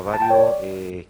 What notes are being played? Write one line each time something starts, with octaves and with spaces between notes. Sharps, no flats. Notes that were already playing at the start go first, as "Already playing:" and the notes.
A5
G5
C#5
D5